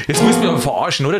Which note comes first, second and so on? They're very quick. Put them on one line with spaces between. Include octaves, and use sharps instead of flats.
G#4 F3 A#3 B3 F#4